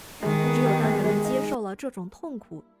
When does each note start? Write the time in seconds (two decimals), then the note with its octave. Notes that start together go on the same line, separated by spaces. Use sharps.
0.23 D#3 G#3
0.43 B3
0.64 G4
0.84 G#3
1.04 G#3
1.25 D#4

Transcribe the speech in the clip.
只有当人们接受了这种痛苦，